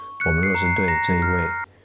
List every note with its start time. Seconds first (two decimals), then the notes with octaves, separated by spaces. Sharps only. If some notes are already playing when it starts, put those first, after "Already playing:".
Already playing: C#6
0.20 F#6 C#7
0.43 C7
0.55 A#5
0.66 C7
0.88 A#5 A#6
1.22 F6